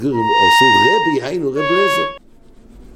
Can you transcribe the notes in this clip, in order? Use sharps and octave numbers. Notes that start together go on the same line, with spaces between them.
A#5
C#5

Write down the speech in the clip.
גרם עשו, רבי היינו רב לזר.